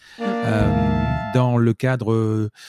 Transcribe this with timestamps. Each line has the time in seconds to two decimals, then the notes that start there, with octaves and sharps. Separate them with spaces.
0.20 A#3 D4 D5
0.61 D2 B2 E3 E5 F5 A5